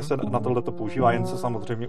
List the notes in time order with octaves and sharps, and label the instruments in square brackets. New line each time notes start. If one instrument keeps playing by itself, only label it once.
[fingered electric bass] A2 G#3 C#4 [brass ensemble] D3
[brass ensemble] F3
[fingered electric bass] A2 F3 B3 [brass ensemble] F#3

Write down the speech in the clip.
mm-hmm. se na tohle to používá, jen se samozřejmě